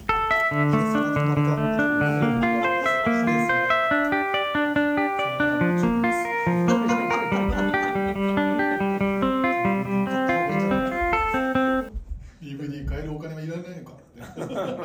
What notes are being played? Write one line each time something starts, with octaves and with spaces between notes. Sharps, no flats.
A4
E5
D3
A3
D4
D3
D3
A3
D4
D3
A#3
F4
C5
E5
A#3
F4
C5
E5
D4
G4
D5
D4
D4
G4
D5
D4
F3
A#3
F4
A#4
F3
A#3
F4
A#4
G3
D4
G4
G3
G3
D4
G4
G3
G3
C4
F4
G3
G3
C4
F4
G3
C4
F4
A4
C4
C4